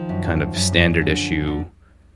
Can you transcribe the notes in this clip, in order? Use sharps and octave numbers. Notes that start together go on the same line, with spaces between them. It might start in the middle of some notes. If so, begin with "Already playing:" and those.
Already playing: D#3 F3
F#2
F#2
D3
D3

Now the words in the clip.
kind of standard issue